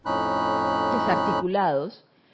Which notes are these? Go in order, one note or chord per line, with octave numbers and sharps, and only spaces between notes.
F2 A2 C#4 D#4 B5 F#6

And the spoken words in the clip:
desarticulados,